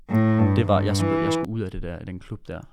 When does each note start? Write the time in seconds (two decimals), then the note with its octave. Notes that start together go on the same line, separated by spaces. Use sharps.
0.10 A2
0.39 G2
0.69 G2
0.99 E3